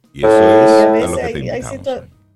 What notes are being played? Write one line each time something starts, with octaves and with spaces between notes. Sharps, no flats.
A2